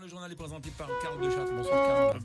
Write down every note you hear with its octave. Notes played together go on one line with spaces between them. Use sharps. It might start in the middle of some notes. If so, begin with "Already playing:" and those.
B4
F#4
C#4 C#5